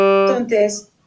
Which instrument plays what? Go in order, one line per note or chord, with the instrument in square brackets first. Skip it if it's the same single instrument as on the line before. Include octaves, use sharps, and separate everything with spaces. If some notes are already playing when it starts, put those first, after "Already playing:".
Already playing: [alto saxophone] G3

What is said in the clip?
Entonces,